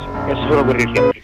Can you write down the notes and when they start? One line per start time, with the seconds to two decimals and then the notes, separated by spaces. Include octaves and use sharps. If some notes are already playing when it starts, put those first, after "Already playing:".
Already playing: F#1
0.14 B1
0.42 A#2
0.69 A#2
0.96 C#3 B4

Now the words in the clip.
eso suele ocurrir siempre.